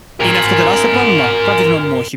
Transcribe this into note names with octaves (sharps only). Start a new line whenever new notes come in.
A#4 G#5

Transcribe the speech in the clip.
είναι αυτό τεράστιο πρόβλημα; Κάτι γνώμη μου, όχι.